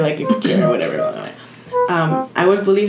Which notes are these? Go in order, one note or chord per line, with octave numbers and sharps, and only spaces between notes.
C5
D#5
D#5
B4
C4